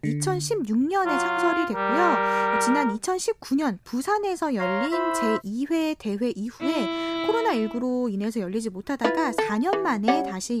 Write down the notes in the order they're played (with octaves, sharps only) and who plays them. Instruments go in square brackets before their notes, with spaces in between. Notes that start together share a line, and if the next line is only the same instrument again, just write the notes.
[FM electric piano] D3
[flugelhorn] F#3 [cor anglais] F4
[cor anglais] G3 [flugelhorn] A#4
[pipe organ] C#5 F5 A#5 C6
E4 C5 E5 B5
[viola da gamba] E4
[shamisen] E4 F4 B4
A4
E3
G3 C#4 F#5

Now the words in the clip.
2016년에 창설이 됐고요. 어, 지난 2019년 부산에서 열린 제2회 대회 이후에 코로나19로 인해서 열리지 못하다가 4년 만에 다시